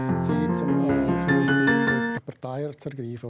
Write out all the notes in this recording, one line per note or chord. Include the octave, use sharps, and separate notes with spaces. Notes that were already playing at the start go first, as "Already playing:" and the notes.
Already playing: C3
F2
A#3
F3
C#3
C#2
F3
C#3 A6
C#3 F#6
A#3 A6
A#3 A6